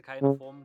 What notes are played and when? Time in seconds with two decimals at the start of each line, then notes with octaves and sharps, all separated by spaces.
0.22 C#3